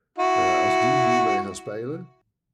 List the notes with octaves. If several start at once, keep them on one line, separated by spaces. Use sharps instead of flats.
E4 F#4